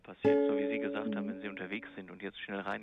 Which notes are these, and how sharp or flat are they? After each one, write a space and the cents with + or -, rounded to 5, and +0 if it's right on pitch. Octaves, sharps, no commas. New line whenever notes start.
C#4 +30 A4 -35